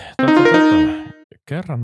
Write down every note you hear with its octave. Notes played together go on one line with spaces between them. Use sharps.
C4
D#4
F4
A#4
D#4